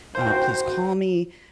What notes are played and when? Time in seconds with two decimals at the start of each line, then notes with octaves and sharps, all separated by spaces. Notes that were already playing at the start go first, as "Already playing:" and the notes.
0.15 C5
0.21 G5
0.27 F#4
0.32 C5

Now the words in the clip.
Uh, please call me."